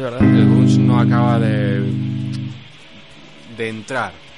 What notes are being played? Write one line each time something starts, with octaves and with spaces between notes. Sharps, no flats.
G#2 C3